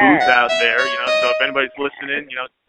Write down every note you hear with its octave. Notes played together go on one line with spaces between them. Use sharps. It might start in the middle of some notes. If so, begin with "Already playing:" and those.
F#5
E5
C#5
D#5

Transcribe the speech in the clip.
booth out there, you know. So if anybody's listening, you know,